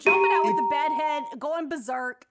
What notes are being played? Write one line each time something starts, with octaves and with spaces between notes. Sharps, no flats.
G4 A#5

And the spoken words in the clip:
Jumping out with If- the bedhead, going berserk.